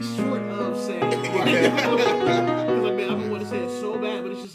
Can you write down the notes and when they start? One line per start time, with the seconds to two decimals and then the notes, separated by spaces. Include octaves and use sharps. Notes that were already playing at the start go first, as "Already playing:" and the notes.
Already playing: A#2
0.18 G#3
0.60 B3
1.01 B2 G#4
1.43 B2
1.85 B3 A#4
2.06 G#4
2.20 F#4
2.26 B2 F4
2.47 D#4
2.68 B3 F#4
3.09 G#2
3.51 B3
3.93 B3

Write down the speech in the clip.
short of saying. Because like man, I've been wanting to say it so bad, but it's just